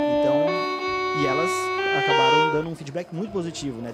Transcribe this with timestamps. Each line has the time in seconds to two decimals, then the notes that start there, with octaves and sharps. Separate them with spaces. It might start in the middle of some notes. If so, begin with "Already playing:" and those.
Already playing: D4
0.47 F#4
0.81 F#4
1.78 G4
2.10 A#4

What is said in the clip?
Então. E elas acabaram dando um feedback muito positivo, né?